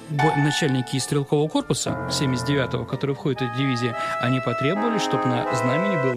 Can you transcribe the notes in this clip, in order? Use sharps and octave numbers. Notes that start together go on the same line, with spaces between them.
F#5 G#5 A5
F1
D#5 G#5
E5 E6
C4 D#4 G#4
B4 C5 E5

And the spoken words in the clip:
начальники стрелкового корпуса 79-го, который входит в эту дивизию, они потребовали, чтобы на знамени было